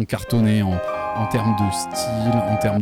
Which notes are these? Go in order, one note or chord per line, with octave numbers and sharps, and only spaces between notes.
C5
G3 D5
D#3
C5 D#5
D6
F2 G#5 C6
G5 A#5
F2
G#5 C6
F3 F5 G#5
D#2 D#5 G5
G#5
F3 D#5 G5
D#5 G5
D3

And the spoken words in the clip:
ont cartonné en, en termes de style, en termes